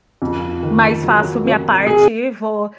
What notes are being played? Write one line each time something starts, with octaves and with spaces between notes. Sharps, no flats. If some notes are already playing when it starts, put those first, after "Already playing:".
F2
D#3
F#3
C3
G#4